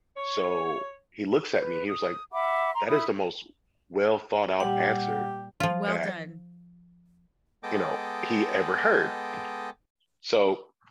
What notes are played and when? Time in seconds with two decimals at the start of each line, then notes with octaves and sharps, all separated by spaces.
0.17 C#5
1.56 B4
1.87 D#6
2.32 E5 F#5 B5 D6
2.74 A#5 C6
2.88 E4 E5 B5 D#6
4.60 A#2 G3 G4 F#5
5.60 F3 F4
7.63 G#3 B3 A4 D#5 G5 D6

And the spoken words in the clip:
So he looks at me, he was like, that is the most well thought out answer. Well that, done. You know, he ever heard. So